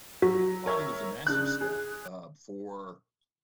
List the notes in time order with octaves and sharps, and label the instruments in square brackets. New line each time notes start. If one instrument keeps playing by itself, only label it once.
[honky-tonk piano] F#3 [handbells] F#4
[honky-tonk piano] A#4 C#5 E5
C#3 D4 F#6
G#4